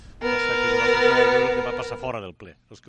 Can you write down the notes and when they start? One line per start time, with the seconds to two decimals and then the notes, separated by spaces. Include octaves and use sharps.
0.22 B3 A#4